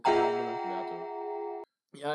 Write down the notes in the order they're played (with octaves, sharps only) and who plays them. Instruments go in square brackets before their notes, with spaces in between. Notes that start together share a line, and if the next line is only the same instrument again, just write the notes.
[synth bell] F4 G#4 E5 F#5 G5 A#5